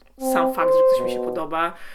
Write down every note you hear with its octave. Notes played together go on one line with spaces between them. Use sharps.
C4
C5
B2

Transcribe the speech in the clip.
sam fakt, że ktoś mi się podoba,